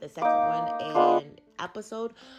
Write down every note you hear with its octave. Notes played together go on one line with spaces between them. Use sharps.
A#3 D#4 D6
G#3 B3 D4 F4